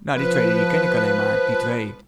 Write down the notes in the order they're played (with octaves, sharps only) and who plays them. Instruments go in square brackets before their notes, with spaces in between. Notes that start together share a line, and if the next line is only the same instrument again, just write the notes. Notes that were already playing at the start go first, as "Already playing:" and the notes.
[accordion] F3 B4